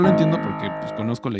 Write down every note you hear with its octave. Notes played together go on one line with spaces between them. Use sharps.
G#1